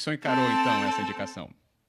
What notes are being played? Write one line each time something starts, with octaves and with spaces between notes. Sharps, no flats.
C4 A4 A5